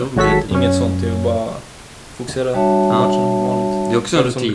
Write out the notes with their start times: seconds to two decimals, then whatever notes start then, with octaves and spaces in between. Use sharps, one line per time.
0.16 G#1 F#3 F#4 A4 B6
0.51 F#2 C#4
2.54 G3 D4 F#4 C#5 E5 A5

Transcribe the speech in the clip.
Jo, det heter det. Inget sånt. Jag vill bara fokusera på Ja. matchen som vanligt. Det är också en rutin.